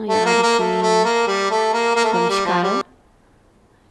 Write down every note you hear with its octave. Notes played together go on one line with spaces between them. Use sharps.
A3
A#3
A#3
A3
A3
A#3
G3
A3
A#3
A#3
A3
A#3
G3
F3
G3